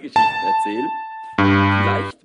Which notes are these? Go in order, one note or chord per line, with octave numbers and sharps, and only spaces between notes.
A5
G2